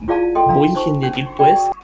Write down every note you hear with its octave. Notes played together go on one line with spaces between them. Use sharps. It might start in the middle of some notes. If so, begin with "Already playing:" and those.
E4 F4 G#4 D5 F5 A5
A4 D#5 G5 C6
D4 F5 A#5
D#4 C5 C#6
C#4 D4
F#4 G#4 D5 G5